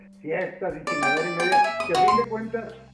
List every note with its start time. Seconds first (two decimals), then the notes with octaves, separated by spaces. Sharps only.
0.87 D5
1.03 G5
1.17 D5
1.40 G5
1.52 G#5
1.64 E5
1.80 D#6
1.95 F#4
2.08 C6